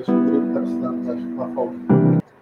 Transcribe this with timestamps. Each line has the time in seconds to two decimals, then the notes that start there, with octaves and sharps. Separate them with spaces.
0.08 G3 B3 E4
1.89 C3 E3 G3 A#3 D4